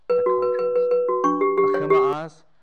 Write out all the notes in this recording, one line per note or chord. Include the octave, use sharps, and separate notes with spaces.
B4
F#4
B4
B4
B4
B4
F#4
D4 C#6
G4
G4
C#5
G4